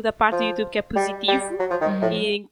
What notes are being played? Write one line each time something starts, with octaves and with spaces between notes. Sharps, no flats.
F3
G3
G3
F#3
F3
D#3
A2